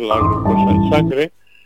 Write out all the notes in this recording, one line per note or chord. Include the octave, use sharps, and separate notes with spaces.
D6
A1 C6
G3 A5
A1
E3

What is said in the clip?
la glucosa en sangre,